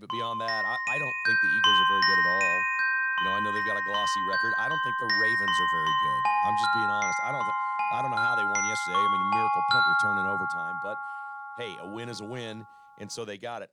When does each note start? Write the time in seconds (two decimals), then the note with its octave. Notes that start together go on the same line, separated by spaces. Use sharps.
0.10 C6
0.48 A#6
0.87 D#7
1.25 G6
1.64 C6
2.02 A#6
2.41 D#7
2.79 G6
3.18 C6
3.56 A#6
3.94 C6
4.33 G6
4.71 C6
5.10 A#6
5.48 C6
5.87 C6
6.25 G#5
6.64 F6
7.02 C7
7.40 C6
7.79 G#5
8.17 F6
8.55 C7
8.95 C#6
9.32 G#5
9.71 F6